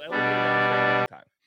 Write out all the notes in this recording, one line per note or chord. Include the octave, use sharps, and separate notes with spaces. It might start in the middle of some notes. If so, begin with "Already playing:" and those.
B2 G3 B3 D4
D4